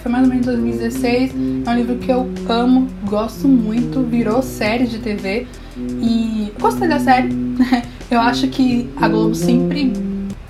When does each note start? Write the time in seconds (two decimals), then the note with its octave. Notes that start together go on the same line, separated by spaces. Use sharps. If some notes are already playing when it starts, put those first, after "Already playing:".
0.11 C3
0.53 A#2
0.92 C3
1.33 C3
1.73 F#3
3.35 F3
3.75 D#3
4.15 B2
5.76 B2
6.58 B2
8.19 C3
8.60 C#3
9.00 E3
9.40 F3
9.79 G3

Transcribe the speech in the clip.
Foi mais ou menos 2016. É um livro que eu amo, gosto muito, virou série de TV e gostei da série. Eu acho que a Globo sempre